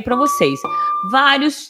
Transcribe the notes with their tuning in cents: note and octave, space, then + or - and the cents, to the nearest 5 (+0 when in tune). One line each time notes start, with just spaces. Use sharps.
D6 -40
D6 +25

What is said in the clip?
para vocês, vários